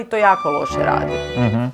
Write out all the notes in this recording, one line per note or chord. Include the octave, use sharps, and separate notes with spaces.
D6
D2
B4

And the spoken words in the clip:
i to jako loše radi. Mhm.